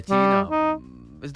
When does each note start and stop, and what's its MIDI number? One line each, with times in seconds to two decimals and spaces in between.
0.10 0.40 55
0.51 0.72 63